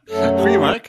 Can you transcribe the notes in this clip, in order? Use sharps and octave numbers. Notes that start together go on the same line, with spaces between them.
F#2 F#3 A3 A4
G4